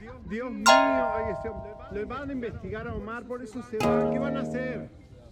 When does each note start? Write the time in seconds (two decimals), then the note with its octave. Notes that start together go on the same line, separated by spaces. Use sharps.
0.66 D#5 E5 G5 A#5 C6 F6
3.80 D#2 G#4